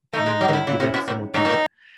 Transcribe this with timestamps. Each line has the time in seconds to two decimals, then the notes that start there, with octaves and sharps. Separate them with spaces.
0.13 A3 D#4
0.26 G#3
0.41 F#3
0.48 D#3
0.53 D3 E4
0.67 C#3
0.80 C3
0.94 A#2
1.08 A2
1.34 G2 D#4
1.45 A2